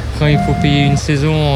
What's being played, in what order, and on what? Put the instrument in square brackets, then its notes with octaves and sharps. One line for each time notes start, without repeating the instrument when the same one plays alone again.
[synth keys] A3 [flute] D#5
[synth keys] D#3 G3 [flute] F5
[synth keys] F3 A3
D#3 G3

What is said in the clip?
quand il faut payer une saison